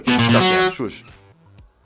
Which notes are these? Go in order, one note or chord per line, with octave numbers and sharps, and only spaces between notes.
B2
A#2
A#2
F#3